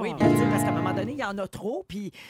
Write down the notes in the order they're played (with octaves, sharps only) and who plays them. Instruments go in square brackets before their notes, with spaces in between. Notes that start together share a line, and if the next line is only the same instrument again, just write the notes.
[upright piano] G2 A#2 D3 [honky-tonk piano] G#3 E4 F4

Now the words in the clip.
Oui, bien tu sais, sûr. Parce qu'à un moment donné, il y en a trop, puis